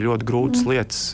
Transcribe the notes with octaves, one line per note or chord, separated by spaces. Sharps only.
C#4
B3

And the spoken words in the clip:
ļoti grūtas lietas.